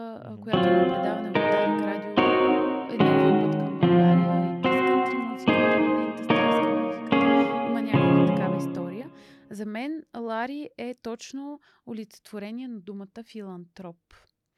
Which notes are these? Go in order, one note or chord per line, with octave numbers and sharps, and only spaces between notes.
F#3 C4 F4
G#3 D#4 A#4
C4 D#4 F#4 A#4 C#5
D#3 G#3 C#4 F#4
F3 C4 F4
C4 F#4 C5
A#3 D#4 G#4 C5
A#3 D#4 A#4 C#5
A#3 C#4 G#4
C#3 F3 G#3 C#4